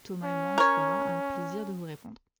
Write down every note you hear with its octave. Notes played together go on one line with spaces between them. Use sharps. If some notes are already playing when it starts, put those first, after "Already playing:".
C#4
A#4 C#5